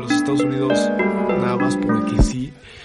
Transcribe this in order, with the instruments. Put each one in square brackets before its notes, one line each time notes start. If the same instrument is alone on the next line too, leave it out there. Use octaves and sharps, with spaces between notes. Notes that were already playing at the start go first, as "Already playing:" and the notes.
Already playing: [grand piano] A3 B3
[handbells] D4
B4
[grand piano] G#3 A#3 [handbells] D5
[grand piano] G3 A3 [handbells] F#4
[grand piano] G#3
[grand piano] F3 G3 [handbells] B4
[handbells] D4
A3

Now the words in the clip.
los Estados Unidos nada más porque sí,